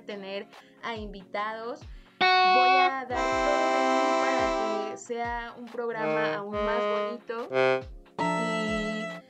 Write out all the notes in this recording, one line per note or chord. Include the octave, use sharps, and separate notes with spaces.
F#4
C4 E4 G4
D#3
G#3
C3
F3 D4 A4 E5 A#5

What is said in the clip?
tener a invitados voy a dar todo de mí para que sea un programa aún más bonito y